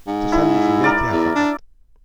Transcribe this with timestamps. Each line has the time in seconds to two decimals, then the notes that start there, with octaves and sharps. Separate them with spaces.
0.07 G#2
0.32 E4
0.84 A#4 D5
1.11 E2
1.35 D4